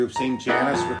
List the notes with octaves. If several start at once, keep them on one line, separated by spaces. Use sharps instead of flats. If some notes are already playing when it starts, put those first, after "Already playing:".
A#5
A#3 B3 E4 G#4 D5 F#5
F2 A#2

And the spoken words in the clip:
have seen Janis with